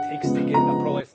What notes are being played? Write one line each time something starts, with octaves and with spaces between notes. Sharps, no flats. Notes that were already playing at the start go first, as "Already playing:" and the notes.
Already playing: F#5
C#3 F3 G#3 B3
C#3 F3 G#3 B3 A#5